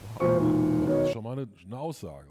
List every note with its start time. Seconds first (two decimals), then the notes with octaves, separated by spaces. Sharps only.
0.20 E1 A#2 C5 C#6
0.40 D#4
0.87 B2 D#3 C#5